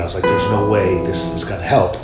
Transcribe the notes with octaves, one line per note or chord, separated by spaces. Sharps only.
A#2 F3 C4 G#4 B4
E3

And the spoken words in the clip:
I was like, there's no way this is to help.